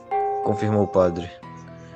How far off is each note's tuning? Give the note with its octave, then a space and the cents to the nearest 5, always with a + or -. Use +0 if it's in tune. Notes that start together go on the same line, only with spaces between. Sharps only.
G#4 -25 G5 +0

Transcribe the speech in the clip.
confirmou o padre.